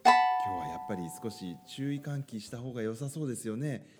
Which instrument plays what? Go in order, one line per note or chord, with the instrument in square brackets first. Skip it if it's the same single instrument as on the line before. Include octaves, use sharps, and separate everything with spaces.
[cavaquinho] F#5 A5 B5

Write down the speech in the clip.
今日はやっぱり少し注意喚起した方が良さそうですよね。